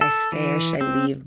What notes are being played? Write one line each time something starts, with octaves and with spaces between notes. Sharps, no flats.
A4
E3
C4